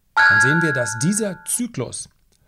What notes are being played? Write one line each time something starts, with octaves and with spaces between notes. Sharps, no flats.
A5 F6 F#6 G#6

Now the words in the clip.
dann sehen wir, dass dieser Zyklus,